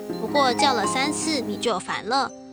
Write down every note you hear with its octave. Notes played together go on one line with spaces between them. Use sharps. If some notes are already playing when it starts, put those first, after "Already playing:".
Already playing: G#3
F3
G#2
F5
G#2
G#5
G#3
F3 C6
G#2
G#2
G#3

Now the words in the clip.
不过叫了三次，你就烦了。